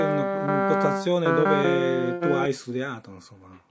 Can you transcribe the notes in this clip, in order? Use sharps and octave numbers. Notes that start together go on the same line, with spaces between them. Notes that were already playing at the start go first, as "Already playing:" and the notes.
Already playing: G3
G3
E3
G3
F3
F3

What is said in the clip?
una- un'impostazione dove tu hai studiato, insomma.